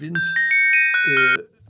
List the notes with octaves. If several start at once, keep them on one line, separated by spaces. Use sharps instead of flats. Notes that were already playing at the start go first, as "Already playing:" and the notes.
G6
A#6
C#7
D#7
F#6
F6